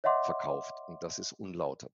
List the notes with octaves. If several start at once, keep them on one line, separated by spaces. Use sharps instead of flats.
C#5 D#5 E5 F#5 C6 D6